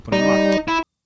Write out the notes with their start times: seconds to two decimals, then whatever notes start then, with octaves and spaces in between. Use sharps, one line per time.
0.12 G3 D#4
0.68 E4